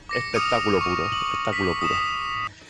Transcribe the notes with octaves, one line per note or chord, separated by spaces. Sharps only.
D6 A#6 C#7
D6 D#6 F6 C#7 D#7 F7
C#6
F#7
B6
D#6 E7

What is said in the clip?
espectáculo puro, espectáculo puro.